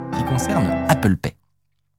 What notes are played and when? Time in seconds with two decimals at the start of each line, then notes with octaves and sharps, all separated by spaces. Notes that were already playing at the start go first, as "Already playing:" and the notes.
Already playing: C3 E3 C4
0.13 E2 A5
0.27 G5
0.40 C3 E3 C4 G5
0.54 E5
0.68 E2 E5